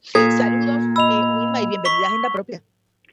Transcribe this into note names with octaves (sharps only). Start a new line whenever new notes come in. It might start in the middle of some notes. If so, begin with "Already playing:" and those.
A#2 A4 G#6
D#5 B5 E6 F7
C#6 B6 G7